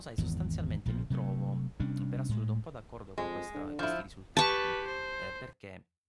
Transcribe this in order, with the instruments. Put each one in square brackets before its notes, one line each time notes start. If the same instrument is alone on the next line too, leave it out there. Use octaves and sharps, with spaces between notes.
[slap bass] G#1 E2
A#1 A#2 F3
C3 F#3 A3
C3 G3 C#4 D4
A2 G#3
[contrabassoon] F2 [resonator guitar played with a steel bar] G#3
[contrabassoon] D3
[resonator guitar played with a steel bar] F3 E4
[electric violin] G4 B4 [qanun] A5 C#6
[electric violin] C5